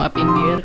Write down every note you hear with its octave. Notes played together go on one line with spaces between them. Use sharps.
C3 F3 D#6
C6
D6